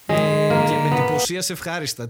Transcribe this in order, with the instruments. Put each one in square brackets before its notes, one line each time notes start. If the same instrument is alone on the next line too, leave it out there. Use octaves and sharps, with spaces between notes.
[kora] G#3
A#3
B3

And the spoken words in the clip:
Ε, Και με εντυπωσίασε ευχάριστα.